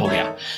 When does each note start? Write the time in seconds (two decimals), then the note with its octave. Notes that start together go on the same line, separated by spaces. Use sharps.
0.05 C#5
0.08 E5
0.11 D#4
0.13 A4